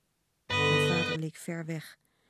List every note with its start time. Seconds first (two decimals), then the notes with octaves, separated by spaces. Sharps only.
0.50 G2 D3 B3 B4 D#5